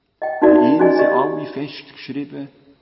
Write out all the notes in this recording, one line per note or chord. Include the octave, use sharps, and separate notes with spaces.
D#5 G5
D4 D#4 F#4 A#4 D5 E5
C#4 F#4 G#4 D5 D#5 G#5
G4 D5 D#5